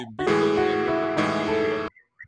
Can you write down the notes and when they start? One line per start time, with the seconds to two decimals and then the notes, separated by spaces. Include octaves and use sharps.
0.19 F#4
0.27 A2 E3 G#3 G#4
0.57 F#4
0.88 E4
1.17 A2 E3 G#3 D#4
1.48 A4